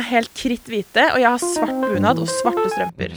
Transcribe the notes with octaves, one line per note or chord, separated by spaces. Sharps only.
F4
D#4
C4
C5
G2
E3
C5
F4
A4
G#5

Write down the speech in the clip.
er helt kritthvite, og jeg har svart bunad og svarte strømper.